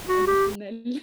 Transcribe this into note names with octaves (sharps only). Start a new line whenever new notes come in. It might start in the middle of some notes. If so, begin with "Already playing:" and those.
F#4
G4